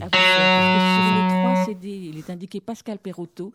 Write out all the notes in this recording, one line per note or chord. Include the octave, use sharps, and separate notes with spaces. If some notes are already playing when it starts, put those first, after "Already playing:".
F#3